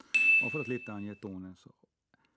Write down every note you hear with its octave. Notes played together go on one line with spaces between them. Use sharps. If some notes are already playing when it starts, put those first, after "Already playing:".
E7